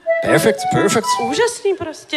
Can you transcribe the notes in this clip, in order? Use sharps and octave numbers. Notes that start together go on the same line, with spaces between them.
E5
E4
C#5
F#5
E4
E6
B5
G5
A4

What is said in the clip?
Perfect, perfect. Úžasný prostě.